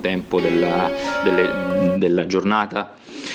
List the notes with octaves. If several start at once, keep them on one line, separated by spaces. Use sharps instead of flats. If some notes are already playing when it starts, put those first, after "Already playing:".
F#3 C#4 E4 F4 G4
C4 D5 A#5 F6
F6
C#5 C#6